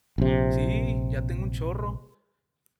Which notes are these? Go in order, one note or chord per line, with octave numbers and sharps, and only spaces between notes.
A#1 C3